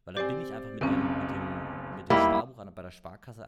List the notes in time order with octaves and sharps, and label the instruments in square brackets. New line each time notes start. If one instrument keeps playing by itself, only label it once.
[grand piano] C4 D5 [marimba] G4 C5 G#5
[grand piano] F#1 B1 [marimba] C4 C#4
[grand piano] E1 D#4 E6 [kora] G3 A#3 E4